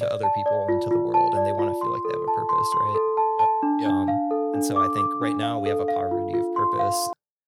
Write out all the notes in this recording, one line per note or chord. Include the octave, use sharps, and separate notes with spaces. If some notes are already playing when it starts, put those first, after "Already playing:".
D5
A5
D5
F4
F4
A5
D5
F4
C6
A4
A5
C6
C6
A4
A5
A5
D4
D4
F5
A4
D4
D6
D6
D4
F5
A4
F5
F4
F4
C6
F5